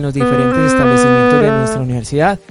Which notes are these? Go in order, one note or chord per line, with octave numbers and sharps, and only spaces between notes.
B3
C4
B3
G#3
A3